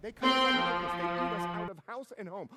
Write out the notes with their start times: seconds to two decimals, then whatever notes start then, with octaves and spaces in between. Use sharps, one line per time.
0.21 C4 G5 C6
0.57 F3